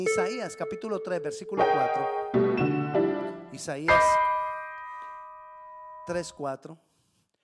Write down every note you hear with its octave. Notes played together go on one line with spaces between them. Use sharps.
A4
G#4 A#4 C#5 D#5 F#5 G5
B2 G3 A3
D3 F#4 E7
F3 G3 D4 E4
D#5 B5 D6 D#6 G6 C7